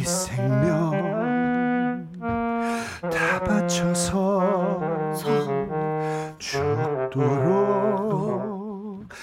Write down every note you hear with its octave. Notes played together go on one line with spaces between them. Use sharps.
F3
F#3
G3
G#3
G3
G3
A3
B3
A#3
F3
E3
E3
F#3
F#3
F3
F#3
F3
D#3
E3
D#3
D3
C#3
D#3
C#3
D3
D#3
D3
C3
D3
C#3
C3
B2
C3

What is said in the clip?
이 생명 다 바쳐서 서. 죽도록